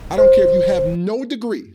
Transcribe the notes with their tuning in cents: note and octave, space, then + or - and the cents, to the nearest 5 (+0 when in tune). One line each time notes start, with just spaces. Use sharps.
C5 +10